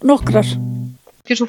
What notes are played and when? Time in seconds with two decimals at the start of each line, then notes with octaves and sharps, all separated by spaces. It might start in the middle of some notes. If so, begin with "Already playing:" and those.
0.21 B2 G3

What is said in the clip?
nokkrar. Svo